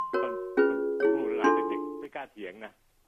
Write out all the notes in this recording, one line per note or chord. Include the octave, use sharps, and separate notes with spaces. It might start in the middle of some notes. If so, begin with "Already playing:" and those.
Already playing: C6
F#4 A#4 C#5
C#4 F4 G#4 B4
E4 G#4 C#5
D4 F4 A4 C6